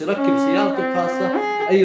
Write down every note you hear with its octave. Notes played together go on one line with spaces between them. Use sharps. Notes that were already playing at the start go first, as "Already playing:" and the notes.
C#4
C4
C4
G#4